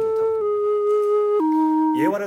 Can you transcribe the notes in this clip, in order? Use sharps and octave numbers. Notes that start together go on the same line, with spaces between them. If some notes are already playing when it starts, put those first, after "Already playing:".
Already playing: A4
G#4
D#4